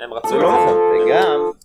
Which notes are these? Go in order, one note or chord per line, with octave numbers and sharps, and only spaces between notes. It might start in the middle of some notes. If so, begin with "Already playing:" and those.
A4
F3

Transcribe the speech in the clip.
הם רצו זה את לא זה נכון. גם. וגם,